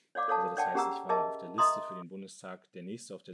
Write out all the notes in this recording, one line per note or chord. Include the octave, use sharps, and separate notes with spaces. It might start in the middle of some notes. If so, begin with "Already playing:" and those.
C#5 D5 F5 D6
A4 C#5 F5 A5
C#5 D5 F#5 G5 A5
C#4 G4 G#4 F#5 A#5 E6
G#4 A#4 D#5 E5 A5
D#5 E5 A#5 C6 D#6